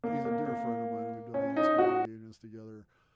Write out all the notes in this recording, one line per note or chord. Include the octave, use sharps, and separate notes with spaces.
A#3
A#3
A#3
C#4
D#4
F#4